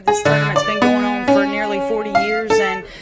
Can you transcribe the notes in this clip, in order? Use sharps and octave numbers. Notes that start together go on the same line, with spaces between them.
G#4
D3
D5
B3
C#4
F5
A4